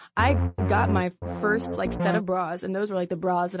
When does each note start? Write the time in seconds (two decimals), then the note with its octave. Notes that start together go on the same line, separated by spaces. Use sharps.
0.19 F2
0.58 F#2
1.22 F2
1.85 A#1
2.00 F3